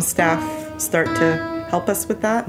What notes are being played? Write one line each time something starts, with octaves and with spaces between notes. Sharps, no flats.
D#4
E4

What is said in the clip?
staff start to help us with that.